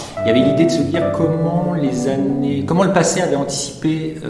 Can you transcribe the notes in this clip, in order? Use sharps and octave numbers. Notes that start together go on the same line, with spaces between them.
G2 E5
G3
B3
G2
E5
G2 D5
D3
D3
D3
B3
G3
B3
G2